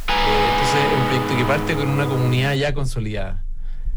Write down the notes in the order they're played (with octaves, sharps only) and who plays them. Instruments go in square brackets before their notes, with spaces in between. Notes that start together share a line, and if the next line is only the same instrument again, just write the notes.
[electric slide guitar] G#2 B3 B4 G#5 A#5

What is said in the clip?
eh, entonces es un proyecto que parte con una comunidad ya consolidada.